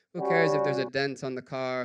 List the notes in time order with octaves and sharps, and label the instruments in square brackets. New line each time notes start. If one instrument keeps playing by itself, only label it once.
[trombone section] G3 C#4 F#4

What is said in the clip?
Who cares if there's a dent on the car?